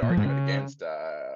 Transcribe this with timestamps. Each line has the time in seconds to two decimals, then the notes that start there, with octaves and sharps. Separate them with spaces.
0.02 A#2
0.10 F3
0.17 G#2
0.25 C#3